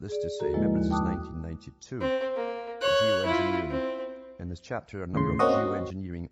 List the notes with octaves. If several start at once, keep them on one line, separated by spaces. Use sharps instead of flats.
G#4 D5
D#2 D3 F#4 A4 A#5
F3 G#3 A#3 E4 B4 D#5
D#2
G5 A5 D6 D#6 F#6
C4
A#3
C#5 F#6
E4 F4
C4
D#2 A2 C#3 C6
A#3 C4 C#4 F#4 D#5